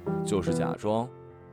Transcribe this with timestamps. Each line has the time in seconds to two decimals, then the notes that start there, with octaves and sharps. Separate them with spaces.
0.06 E3 G3
0.47 E3 B3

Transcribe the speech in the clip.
就是假装